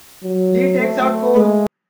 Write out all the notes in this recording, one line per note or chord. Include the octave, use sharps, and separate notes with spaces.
F#3
A3
G#3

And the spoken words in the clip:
Lee takes out Cole